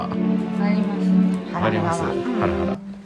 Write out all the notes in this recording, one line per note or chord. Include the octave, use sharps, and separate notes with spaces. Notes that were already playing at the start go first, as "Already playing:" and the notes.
Already playing: F#2 D3 F#3 A3
G3 C4 F4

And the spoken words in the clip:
わかりますわかります？ハラハラ。